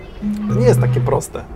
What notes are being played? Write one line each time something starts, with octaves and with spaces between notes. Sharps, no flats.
G#3
B2
B2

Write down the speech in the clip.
To nie jest takie proste.